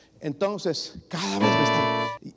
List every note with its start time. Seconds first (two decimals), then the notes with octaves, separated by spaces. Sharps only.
1.40 A#2 A3 C#4 D5 A5 B5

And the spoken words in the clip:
Entonces, cada vez me están